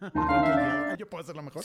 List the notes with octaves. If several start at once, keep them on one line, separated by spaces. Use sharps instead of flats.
D#2 D#4 A5 C6
C#4 D4 F5
E5
D5